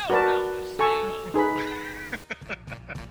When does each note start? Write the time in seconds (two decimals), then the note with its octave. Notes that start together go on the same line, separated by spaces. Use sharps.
0.10 F#4 A#4 B4 D5 A5
0.79 A4 G#5 C#6
1.34 D#4 G#4 B4 B5